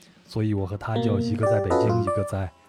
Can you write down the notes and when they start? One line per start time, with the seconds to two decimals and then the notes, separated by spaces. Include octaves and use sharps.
0.95 B2 A#3
1.43 G4 D5
1.70 C#4 F4 F#4 A4 B4 D#5
1.86 F#2 F4
2.07 D5